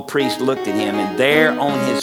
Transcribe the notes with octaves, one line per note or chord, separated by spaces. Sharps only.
D#4 G#4
F#4
D#4
C#4 F#4
D#4 G#4
B3 D#4
G#3 C#4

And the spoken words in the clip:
priests looked at him, and there on his